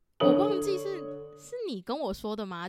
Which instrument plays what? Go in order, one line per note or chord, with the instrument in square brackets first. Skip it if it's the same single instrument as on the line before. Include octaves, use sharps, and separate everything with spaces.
[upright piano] D3 C#5 D#6 F#7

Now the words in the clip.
我忘记是是你跟我说的吗？